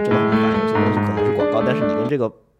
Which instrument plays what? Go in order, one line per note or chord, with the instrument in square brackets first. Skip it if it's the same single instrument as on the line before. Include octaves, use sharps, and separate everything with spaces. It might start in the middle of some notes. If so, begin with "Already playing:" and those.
Already playing: [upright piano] G#3
A2
A3
A3
G#2
G#2
G#4
D4
A3
D4